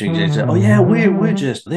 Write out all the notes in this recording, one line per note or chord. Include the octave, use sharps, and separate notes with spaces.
E3
D3
B2
A2
B2
E3
G3
E3
G3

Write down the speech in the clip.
you say, "Oh yeah, we're we're just